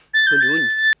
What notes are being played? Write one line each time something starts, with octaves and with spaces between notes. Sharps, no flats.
A6
G6
A6